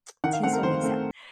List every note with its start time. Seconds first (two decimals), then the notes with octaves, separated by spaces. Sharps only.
0.24 D#3 F#5
0.33 F5
0.43 A3 C4 F#5
0.53 A#4
0.63 D#3 C5
0.83 A3 C4